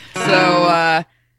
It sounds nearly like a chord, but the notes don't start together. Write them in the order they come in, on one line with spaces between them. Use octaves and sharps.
F#3 A#3 D#3 F4 D#4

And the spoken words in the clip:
So uh,